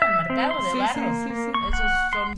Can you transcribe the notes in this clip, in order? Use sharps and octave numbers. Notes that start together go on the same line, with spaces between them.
E5
C4
C6
A#3
A#3
C#6
F#5
C6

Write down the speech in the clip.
en el mercado de Sí, barro. sí, sí, sí. Esos son